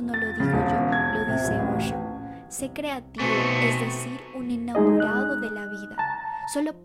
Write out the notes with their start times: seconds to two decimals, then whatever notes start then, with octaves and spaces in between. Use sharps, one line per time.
0.14 A6
0.40 C#3
0.53 E1
0.92 G#6
1.28 C3
1.44 D1
1.59 A1
3.19 B2 A3 B3 C4 D#4 G#5 C#6
4.75 G#3 D#4 G#4 D#5
5.00 F#6
5.98 A5 A#5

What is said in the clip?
no lo digo yo, lo dice Osho. Sé creativo, es decir, un enamorado de la vida. Solo